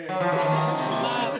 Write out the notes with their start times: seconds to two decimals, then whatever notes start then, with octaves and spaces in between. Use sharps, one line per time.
0.09 F#3
0.20 F3
0.32 E3
0.44 D#3
0.79 C3
1.15 C#3